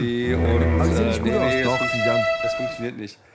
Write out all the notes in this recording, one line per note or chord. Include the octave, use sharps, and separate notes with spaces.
E2
E5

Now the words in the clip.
Und, Aber die sehen nicht gut aus. das Doch, zieh sie an. Das funktioniert nicht.